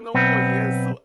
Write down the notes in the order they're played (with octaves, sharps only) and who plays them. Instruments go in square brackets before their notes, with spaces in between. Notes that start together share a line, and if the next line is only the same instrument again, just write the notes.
[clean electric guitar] B1 B3 C4